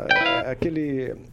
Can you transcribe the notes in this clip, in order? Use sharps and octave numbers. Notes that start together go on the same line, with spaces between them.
E4 B4 F5 G5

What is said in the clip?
aquele